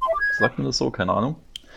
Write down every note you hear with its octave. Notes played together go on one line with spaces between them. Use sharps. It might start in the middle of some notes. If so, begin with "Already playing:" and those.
C6
E5
D6
G#6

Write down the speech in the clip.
Sagt man das so? Keine Ahnung.